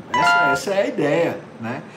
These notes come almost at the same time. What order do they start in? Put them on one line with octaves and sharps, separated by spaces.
B5 A5 F5 F6